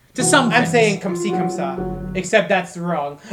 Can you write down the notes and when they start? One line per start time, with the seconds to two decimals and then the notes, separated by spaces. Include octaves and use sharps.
0.20 C2 E3 F#4
1.09 F4
1.29 F#3 F#4
1.78 G1 F#3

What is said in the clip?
to some. I'm things. saying come see, come saw. Except that's wrong.